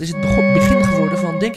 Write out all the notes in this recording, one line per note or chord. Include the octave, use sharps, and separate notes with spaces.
G3 C#5